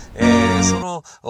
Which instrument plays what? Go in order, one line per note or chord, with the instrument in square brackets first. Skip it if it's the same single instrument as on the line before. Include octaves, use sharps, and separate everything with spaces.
[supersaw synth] F#2 A#3 A#5 D6